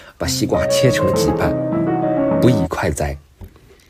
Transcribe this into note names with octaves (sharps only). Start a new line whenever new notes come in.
C3
F#3 D#5
C#5
D#3 C#5
C5
E2 A4
G#4
C3 D#4
D#4
E2 E4
F#4
F#3 D#4
C#4
E2 D#4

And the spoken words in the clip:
把西瓜切成了几瓣，不亦快哉？